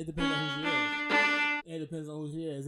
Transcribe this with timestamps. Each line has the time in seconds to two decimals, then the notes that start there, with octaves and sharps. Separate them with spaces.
0.18 C#4
0.63 D4
1.10 D4